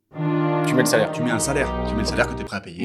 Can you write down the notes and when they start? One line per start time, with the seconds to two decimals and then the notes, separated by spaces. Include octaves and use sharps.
0.15 D#3 D4 F4
0.92 D#4 G4
1.42 B1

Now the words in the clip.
Tu mets le salaire. Tu mets un salaire. Tu mets le salaire que tu es prêt à payer.